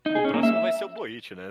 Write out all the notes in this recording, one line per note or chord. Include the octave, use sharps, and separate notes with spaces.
D#4
G#4
C#4
A#3
E5